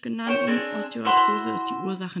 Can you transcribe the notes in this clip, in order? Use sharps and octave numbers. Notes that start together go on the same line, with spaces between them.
C5 C#5 G5
C4 D4 G#4
E4 F#4 C5 C6